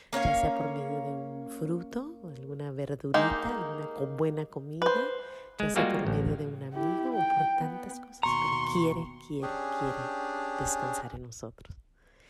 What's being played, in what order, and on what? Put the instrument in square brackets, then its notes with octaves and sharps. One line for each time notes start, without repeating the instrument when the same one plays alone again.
[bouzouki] A#3 C#4 C#5 F5
[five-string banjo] G#3 A#3 D#4 G4
B4 C5
[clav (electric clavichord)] G#3
G3 G#3 A#3 F4 F#4
A1
[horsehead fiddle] E4 G4
G5
B3
[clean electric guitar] D#2 B2 A#5 [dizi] C6 [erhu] C#6
[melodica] C#4 D4 G4 G#4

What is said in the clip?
ya sea por medio de un fruto, alguna verdurita, alguna buena comida, ya sea por medio de un amigo o por tantas cosas, pero quiere, quiere, quiere descansar en nosotros.